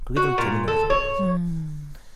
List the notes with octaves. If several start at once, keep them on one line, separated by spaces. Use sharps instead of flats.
F#4
A#2
A4
C#5